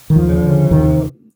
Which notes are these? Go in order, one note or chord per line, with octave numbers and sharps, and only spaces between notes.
D#3
D#2 F3
D3
D#2 D#3